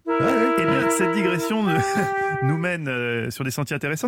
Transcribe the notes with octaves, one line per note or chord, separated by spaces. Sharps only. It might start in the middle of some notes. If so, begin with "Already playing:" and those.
E4 A#4
G4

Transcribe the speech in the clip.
Ouais, Eh bien, cette digression nous mène euh, sur des sentiers intéressants.